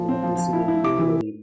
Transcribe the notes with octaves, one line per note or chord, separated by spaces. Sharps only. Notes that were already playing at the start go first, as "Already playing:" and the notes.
Already playing: F3
C4
F3
F3
E4
E4
C3 D6
E3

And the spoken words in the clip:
yönetmesiyle ilgili teoriyi